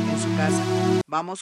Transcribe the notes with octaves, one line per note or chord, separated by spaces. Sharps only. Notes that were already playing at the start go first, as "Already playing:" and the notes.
Already playing: A2 F#3 E4
F#4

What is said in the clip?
en su casa. Vamos